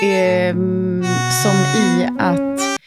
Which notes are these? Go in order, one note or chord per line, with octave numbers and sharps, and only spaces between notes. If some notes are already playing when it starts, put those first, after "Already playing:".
Already playing: A4
A2
B2 F#4
C#3
B3
C#4
G4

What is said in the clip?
Eh, som i att